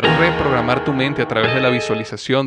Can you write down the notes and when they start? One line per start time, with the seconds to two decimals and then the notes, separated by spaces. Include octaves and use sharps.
0.04 D#2 D#3 E3 G#4 A#4 A#5
1.44 G#4 A4 D#5